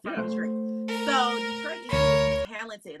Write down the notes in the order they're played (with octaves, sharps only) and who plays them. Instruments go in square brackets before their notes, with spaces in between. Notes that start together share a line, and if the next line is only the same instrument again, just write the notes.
[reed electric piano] A3 C5
[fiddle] A#4
[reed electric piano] D2 B5 [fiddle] A#4 C#5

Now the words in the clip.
from Yeah. Detroit. So Detroit is really talented.